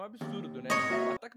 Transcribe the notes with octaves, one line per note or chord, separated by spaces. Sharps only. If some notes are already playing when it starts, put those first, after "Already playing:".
D#2
A2 C3 C#5 D#5
A#3 F#4 E5